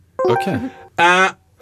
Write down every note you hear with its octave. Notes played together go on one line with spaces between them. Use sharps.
C5
F#4
A#4
G5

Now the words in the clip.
Ok. Eh,